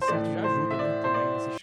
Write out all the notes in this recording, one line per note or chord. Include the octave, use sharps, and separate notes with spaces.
C5
A2 E3 A3 D5
C5
E5
D5
C5
D5